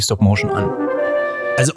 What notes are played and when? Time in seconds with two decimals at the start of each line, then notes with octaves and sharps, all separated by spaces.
0.16 C3 D#3
0.36 G#4
0.47 G4
0.57 B2 D#4
0.67 C4
0.77 D4
0.87 C5
0.97 C3 F3 D5
1.38 B2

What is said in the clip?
Stop-Motion an. Also